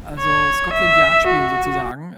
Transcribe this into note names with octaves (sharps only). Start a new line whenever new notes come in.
C#5
E5
F#4